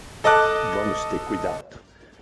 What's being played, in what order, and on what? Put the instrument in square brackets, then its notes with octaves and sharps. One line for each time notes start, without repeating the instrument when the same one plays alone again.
[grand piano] A4 D#5 A5 D6 F#6